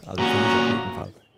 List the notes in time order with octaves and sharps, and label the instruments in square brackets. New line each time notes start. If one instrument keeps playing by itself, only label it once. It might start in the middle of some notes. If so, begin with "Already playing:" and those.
[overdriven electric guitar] A#2 C#4 [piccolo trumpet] F#4 [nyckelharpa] A#5